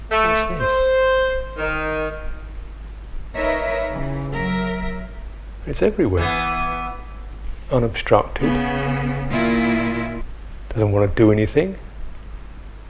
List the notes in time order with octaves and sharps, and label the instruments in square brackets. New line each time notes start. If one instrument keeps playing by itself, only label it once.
[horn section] A3
C5
D#3
[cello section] D#4 A#4 B4 C#5 D#5 E5
C#3 E3
F#3 A#4 E5
[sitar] E3 B3
[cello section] C#3 B3
A#2 D#3 E4 F4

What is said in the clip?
What's this? It's everywhere, unobstructed, doesn't want to do anything,